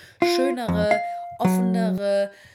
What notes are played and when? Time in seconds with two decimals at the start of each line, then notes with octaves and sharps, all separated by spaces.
0.22 F4
0.68 F2
0.91 F5
1.45 F#3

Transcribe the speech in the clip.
schönere, offenere